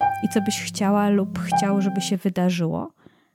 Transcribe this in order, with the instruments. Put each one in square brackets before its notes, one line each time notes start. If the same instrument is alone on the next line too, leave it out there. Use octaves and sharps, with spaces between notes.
[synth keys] G#2 [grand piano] G5
[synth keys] F3
G#2
F3
G#3
G#3
G#3
F3
[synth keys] D3 [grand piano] G5
[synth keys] C4
C4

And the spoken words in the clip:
i co byś chciała lub chciał, żeby się wydarzyło.